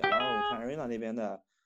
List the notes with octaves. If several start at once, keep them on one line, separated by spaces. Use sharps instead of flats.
G4
E5
G#4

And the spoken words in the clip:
然后我看 Arena 那边的